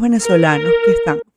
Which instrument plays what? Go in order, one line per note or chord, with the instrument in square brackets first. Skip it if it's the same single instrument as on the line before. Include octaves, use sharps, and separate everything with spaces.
[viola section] A#4